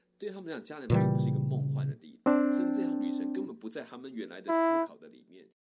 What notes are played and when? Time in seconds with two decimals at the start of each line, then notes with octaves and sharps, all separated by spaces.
0.90 A#2 C#3 E3 G3
2.26 C4 D4
4.49 E4